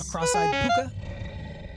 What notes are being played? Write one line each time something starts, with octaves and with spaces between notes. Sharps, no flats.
B4
G#4
C#4
F5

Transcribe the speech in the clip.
A cross eyed puka.